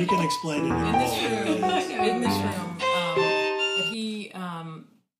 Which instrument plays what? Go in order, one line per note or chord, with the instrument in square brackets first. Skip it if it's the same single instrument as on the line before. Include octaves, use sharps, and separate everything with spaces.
[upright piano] B5
E3
E2
G5
F#4
F#4
G2
[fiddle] C5
[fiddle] D#4 A5 [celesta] G4
[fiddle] F6